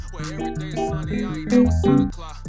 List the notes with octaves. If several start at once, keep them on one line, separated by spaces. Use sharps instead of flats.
D#3
A#3 E4 G4
D#3
A#3 E4 G4
D#3
G#3 B3
D#3
G#3 B3
E2
C#3 G3 B3 G4